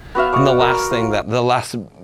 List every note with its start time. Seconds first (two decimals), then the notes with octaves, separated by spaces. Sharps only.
0.15 B3 F#4 E5 F5
0.33 D5 C#6 D#6
0.60 A#4
0.91 F4